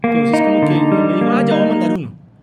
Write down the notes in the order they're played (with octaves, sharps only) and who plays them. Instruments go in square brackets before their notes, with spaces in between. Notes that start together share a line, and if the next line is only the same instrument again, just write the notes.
[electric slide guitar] A#3
D#4
D3
G3
A#3
D#4